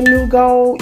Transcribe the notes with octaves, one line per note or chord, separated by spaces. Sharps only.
A6